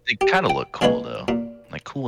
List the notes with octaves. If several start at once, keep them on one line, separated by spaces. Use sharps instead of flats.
G4
G5
C#3 G#3 A#3 B4 C#5
A#2